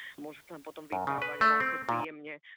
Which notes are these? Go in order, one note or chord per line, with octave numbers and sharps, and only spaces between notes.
F#2
C#3
B4
A3
C4
A#2